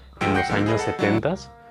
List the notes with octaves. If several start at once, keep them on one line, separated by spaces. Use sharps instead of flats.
D2 F3 G#3 G5 E6 D7
F#5 G5 G6 A#6 C7 C#7
D3 F3 A#3
G#4 B4 D#5
A4 F#5
F#3 D4 E4 C#7